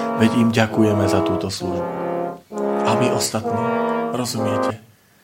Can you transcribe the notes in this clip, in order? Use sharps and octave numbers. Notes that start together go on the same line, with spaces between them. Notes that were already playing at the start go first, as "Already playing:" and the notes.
Already playing: C#3 E3 A#3
G#2 E3 G#3 E4
C#2 C3 F3
C#2 C#3 F3 G#3
E2 E3 A#3
A#2 G#3 C4 G4